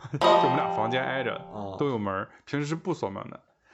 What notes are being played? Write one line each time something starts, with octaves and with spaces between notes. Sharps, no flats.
F3 G3 D#5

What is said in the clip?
就我们俩房间挨着，都有门平时是不锁门的。